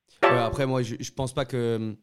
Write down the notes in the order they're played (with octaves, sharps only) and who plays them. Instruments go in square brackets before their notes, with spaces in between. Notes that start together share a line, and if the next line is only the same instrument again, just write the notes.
[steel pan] F4 G4 C#5 D5 E5 A5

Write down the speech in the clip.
Ouais, après, moi, je, je pense pas que.